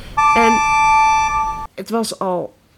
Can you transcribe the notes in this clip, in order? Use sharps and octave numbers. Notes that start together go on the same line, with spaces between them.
A5 D6